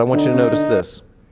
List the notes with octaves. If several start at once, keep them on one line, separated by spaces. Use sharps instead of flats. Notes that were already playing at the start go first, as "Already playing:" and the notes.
D3 D#4
C#3
D3